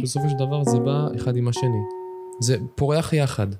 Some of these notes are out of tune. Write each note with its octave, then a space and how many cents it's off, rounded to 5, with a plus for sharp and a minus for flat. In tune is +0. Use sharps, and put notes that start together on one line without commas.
G#4 -25 G5 +0
A#3 +15 C#4 -30 F#4 +0
F#4 +0 A#5 -25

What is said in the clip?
שבסופו של דבר זה בא אחד עם השני. זה פורח יחד.